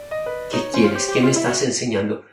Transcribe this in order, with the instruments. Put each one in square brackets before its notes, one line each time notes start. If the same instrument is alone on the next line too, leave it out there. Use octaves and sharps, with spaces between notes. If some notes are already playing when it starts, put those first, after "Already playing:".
Already playing: [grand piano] D5
D#5
B4
[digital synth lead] D#4 [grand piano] C#5
[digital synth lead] C#4 [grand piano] C5
[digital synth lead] F4
[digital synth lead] G4 [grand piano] C#5
[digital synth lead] G4
[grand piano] D#5
[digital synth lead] F4
[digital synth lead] E4 [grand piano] E5
[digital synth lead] F#4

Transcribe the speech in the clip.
¿Qué quieres? ¿Qué me estás enseñando?